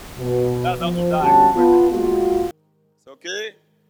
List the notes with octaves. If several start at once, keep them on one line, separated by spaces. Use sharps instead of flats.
B2
F3
G1 D2 C#4 F#4 G4 A5
B3 F4
G#3 A#3 F4 F#4